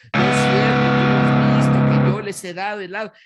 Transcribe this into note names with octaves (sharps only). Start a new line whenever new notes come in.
C#2 B3